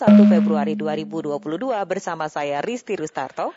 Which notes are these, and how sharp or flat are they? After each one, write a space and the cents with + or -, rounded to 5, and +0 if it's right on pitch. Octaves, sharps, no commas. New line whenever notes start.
G#3 +5